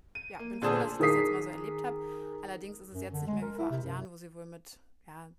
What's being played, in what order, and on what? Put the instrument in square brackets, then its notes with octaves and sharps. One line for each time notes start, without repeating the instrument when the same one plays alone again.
[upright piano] D#7
A#3
A#2 D3 G#4 C5 A5 D#6
[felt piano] D#3 G#4 A#4 D#6 B6 C7
[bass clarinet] F#2
D3
G#3
A#4
E4
C3
F#2